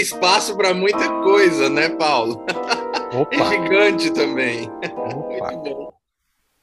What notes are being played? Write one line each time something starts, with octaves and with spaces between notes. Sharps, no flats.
A#3 D#4 D#5
A3 C4 E4 D#5
E5
G3 A#3 D#4
F5
G3 B3 D4 F4 E5
A#4
A4
G#3 C4 E4
G#4
G3 A#3 D4 F4
G4
F3 G#3 B3